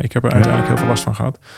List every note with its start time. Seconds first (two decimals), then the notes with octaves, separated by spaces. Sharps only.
0.42 F3
0.53 D#3 F#3
0.77 C#3 F3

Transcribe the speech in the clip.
Ik heb er Ja. uiteindelijk heel veel last van gehad.